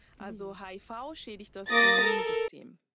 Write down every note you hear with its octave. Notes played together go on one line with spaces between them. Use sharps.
A#3 D6 D#6 A6 A#6
A4 A#4